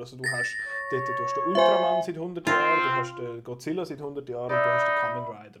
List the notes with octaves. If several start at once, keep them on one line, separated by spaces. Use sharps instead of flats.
A6 A#6
C#5
F4 C5 E5 G#5
C4 F4
D#4 D5 E5 B5